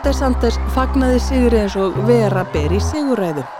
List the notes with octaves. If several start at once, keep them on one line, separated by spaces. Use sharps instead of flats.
C2
C3
E2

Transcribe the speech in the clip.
DeSantis fagnaði sigri eins og vera ber í siguræðu